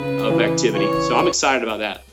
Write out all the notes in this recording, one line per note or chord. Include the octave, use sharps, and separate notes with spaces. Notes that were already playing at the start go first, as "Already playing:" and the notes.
Already playing: C#3 B4
E3
E3 C#5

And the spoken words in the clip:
of activity. So I'm excited about that.